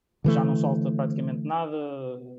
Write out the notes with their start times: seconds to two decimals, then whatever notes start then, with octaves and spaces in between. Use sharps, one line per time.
0.24 D3 E3 A3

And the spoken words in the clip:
já não solta praticamente nada,